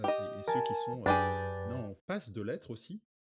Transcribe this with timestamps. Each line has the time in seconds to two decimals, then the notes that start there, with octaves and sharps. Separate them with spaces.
0.04 G4 D#5
0.48 A#4 G#5 A5
1.06 F#2 D4 G4 G#4 B4 A6